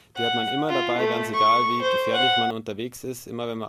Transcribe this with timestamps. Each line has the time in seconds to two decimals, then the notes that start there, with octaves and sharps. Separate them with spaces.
0.16 F#5
0.69 F4
0.98 A3
1.34 C#6
1.82 C5
2.13 F#5